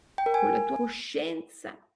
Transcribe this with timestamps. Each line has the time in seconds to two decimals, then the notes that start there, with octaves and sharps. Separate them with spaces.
0.18 G5
0.26 A#4
0.34 G#5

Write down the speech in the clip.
con la tua coscienza